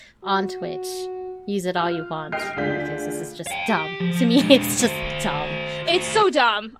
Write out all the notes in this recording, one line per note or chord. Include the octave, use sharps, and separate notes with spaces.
F#4
F4 F6
D#5 G5 F6 C7
D2 G#3 D4 F4 G6 B6
F5 G5
G4
F3
G#3 D4
F#4 C5
F#4 C5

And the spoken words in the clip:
on Twitch. Use it all you want because this is just dumb. To me, it's just dumb. It's so dumb.